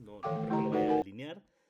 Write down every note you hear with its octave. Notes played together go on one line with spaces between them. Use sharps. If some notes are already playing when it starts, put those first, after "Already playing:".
D#3 E3 A4 F5 G5 D6
A3
D3 A3 E4 G4 D#5 A#5
D#4 F#4 A4 B4 D5 F#5
D#4 A#4 F#5 G#5